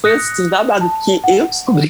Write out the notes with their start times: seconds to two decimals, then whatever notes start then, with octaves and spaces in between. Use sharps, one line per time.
0.04 D#6 F#6 A#6 C#7
0.81 A5
1.24 F#5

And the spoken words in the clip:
foi assim, babado, porque eu descobri